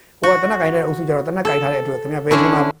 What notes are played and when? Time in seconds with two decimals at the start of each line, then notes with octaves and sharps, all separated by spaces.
0.23 F#4
1.45 A4
2.31 D3 C#4 D4 E4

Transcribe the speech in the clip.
ဟိုကတနက်ကင်တဲ့အုပ်စုကျတော့တနက်ကင်ထားတဲ့အတွက်ခင်ဗျဘယ်ချိန်မှာ